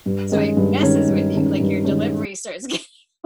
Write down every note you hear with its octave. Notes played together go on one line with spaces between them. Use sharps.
G2
D#3 G#3 C#4
G2
D#3 G#3 C#4
G2
D#3 G#3 C#4
G2
D#3 G#3 C#4